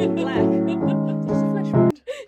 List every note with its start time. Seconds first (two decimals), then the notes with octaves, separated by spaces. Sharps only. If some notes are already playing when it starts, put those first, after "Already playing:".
Already playing: A2 F#3 A3 C#4
0.35 A2 F#3 A3 C#4
0.81 D#3 G#3 C#4
1.27 D#3 G#3 C#4
1.73 C3 F3 G#3